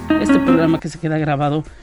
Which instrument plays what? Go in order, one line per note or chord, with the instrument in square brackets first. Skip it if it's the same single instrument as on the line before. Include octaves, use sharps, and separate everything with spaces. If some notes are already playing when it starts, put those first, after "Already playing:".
Already playing: [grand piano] E2 B2 G#3
[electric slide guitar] D#4
C#4
C4